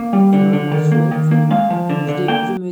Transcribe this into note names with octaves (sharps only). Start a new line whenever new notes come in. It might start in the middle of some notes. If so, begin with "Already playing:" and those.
Already playing: A#3
G3
D3
D3
D#3
A#3
D#3
A#3
G#3 F5
F3
D3
D3
A#3 G5